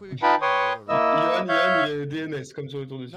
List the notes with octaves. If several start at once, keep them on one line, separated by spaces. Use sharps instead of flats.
D#4 F4 B4 G5 A5 B5
B4 C#5 G5 C6 C#6 D#6
A#3 E4 D#5 E6
C#5 E5 F5 G6